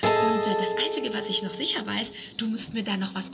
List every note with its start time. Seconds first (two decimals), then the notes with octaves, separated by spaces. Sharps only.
0.03 G#4 A4 D#5 G5 A5